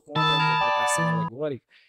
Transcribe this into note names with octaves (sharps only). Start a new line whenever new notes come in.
D#3 A5 B5 D#6 E6
A#4 B5 G#6 F7
D5 G5
F#5
E3